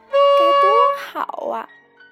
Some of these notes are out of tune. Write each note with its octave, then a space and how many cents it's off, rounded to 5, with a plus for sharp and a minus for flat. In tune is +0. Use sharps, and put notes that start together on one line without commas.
C#5 +25